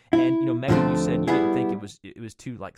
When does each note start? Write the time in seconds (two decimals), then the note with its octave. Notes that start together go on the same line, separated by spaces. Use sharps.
0.13 E4
0.68 D#2 D3 F3 G3 A3 C4
1.28 G3 B3 E4 G#4